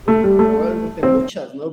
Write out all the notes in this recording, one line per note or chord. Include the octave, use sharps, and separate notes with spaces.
A3
G3
A3
C4